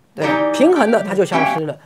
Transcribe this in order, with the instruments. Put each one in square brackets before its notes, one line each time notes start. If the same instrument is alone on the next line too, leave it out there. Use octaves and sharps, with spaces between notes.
[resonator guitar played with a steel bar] E3 D#4 G4 D5 A#5
G4
F#3 A#3 C#4 G4 E5 G5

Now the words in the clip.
对平衡了，它就消失了。